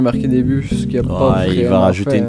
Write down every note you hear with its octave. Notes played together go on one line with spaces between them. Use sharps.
D2 D3 A3 C4
A1 G2 D3
D2 C3 G3 A#3
E1 E2 C3
E1 D2 C3 F3 A3
E3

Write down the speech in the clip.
marquer des buts, ce qu'il a pas Ouais, il va rajouter fait, une hein.